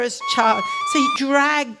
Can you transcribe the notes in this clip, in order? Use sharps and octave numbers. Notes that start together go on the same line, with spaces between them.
C#6
D6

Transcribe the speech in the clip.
as a child. So he dragged